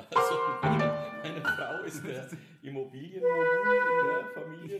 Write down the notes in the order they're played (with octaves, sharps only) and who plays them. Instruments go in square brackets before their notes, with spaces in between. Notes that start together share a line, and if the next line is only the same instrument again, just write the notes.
[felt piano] A#4 C5 F#5 C6 D6 F6
D#2 A2
D5
F6 F#6
[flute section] B4